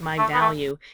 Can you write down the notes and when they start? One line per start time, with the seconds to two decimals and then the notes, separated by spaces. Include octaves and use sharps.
0.18 A3
0.34 B3
0.41 A3